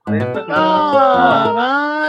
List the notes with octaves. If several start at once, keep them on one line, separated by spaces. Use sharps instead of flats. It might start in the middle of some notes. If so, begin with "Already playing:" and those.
G#2
B2
A4
F#3
G3
C#5
F2
C#3
A#4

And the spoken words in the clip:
40 Caralho!